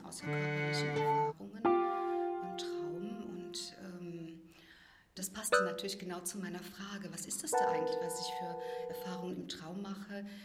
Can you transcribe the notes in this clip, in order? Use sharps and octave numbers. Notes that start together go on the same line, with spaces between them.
D3 F#5
A4
F4 G4
B4 D5 D#6 E6 F#6 G6
A#4 B4 F#5 A5